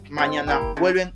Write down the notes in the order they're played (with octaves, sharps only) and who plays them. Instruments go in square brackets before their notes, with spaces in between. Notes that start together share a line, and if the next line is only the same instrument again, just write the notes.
[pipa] G#3 C4 F4
A#3 E4 G4
C#3 F3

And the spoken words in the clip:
Mañana vuelven.